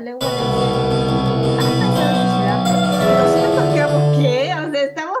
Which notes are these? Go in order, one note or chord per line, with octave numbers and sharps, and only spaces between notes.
B2 B4
C2
B2
C2
B2
C2
C2
B2
B2 B4
B1
B2 C5
B2
B1
B1
B1 F5
B2
D5
E2 E5
E2
F3
D3
D3
D3